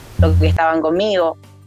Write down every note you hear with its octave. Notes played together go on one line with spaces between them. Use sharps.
F2